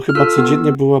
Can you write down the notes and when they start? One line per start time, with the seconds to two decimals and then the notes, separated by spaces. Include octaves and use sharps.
0.09 F6
0.15 F4 A4 E6
0.38 B3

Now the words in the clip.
chyba codziennie była